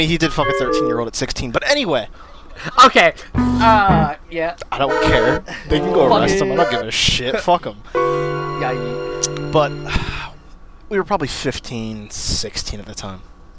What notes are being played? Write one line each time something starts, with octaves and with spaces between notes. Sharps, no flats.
D#6
G4 C#5 C#6 G#6 C7 G7
D#4 A4 B4 D6
F#1 B3
C2 D#3 F3 G#3
D#4 A4 B4 D#5
D3 F3
B4 D5 F5
D3 F4 G4 B4 C#6 F6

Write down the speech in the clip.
I don't know. I mean, he did fuck a 13 year old at 16. But anyway, Okay. Uh, yeah, I don't care. They can go arrest him. I don't give a shit. Fuck him. yeah. You, But we were probably 15, 16 at the time.